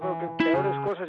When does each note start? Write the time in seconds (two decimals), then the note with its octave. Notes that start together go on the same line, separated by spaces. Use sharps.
0.01 E3
0.28 E3
0.40 E4
0.53 C#3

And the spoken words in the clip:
creo que peores cosas